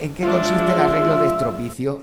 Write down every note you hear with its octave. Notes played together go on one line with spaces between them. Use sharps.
F3 G#3 D4 F4 E5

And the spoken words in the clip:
en qué consiste el arreglo de estropicio.